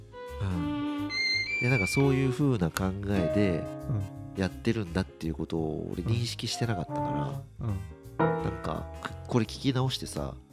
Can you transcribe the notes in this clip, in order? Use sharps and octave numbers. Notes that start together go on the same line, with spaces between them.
B4
D4
C7
D7
F#4
C#3 D#4
F5
C#3 D4
E3 A#4